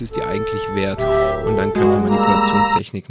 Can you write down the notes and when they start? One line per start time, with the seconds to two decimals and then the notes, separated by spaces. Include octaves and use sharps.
0.12 A4
0.98 D1 G4 E5
1.44 A4
1.75 G2 G#3 F#4
2.06 G3 A#3 A#5 E6